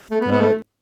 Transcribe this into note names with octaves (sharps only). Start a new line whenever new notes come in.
A3
B3
B3
A3